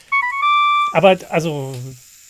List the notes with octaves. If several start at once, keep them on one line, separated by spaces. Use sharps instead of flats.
C#6
B5
C#6
D6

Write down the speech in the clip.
Aber also,